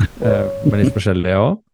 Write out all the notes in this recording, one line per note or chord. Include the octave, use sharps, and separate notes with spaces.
B4
C#5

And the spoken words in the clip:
eh, men litt forskjellig òg.